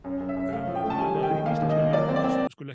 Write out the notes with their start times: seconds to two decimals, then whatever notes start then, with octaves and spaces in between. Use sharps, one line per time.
0.04 F#2
0.20 F#2
0.29 E5
0.37 F#2
0.52 A3 F5
0.67 F3
0.75 G5
0.83 A3
0.90 A5
0.99 G3 G#5
1.14 D#3
1.23 G5
1.30 D#3
1.46 A#3 F5
1.62 D#2
1.69 D#5
1.77 A#3
1.93 F#3 D5
2.09 C4
2.16 D5
2.24 C4